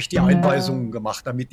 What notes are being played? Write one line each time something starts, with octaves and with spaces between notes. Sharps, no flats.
F#3
F3
F#3